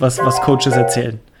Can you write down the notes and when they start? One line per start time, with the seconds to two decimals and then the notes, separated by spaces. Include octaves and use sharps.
0.18 G4 C5 D5 F5 C6
0.34 F#5 A5 A#5
0.71 A#4 C5 C#5 F5 G5 A5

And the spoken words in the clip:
was, was Coaches erzählen.